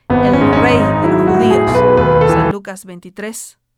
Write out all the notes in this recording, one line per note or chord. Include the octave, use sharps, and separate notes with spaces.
G#1 B3
C#4
G#2
C#4
D#4
G#1
D#4
F#3 E4
F#4
A2
G#4
B1
B4
D#2 B4
A4
E3